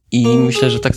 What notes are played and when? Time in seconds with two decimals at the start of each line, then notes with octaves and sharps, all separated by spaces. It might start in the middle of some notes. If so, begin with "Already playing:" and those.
0.25 A#3
0.55 G#4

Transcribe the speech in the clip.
i myślę, że tak